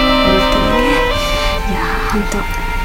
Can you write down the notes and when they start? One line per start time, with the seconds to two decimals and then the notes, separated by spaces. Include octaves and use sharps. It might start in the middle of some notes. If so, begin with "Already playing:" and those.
Already playing: C4 D#4 D5
0.71 B4
1.11 D5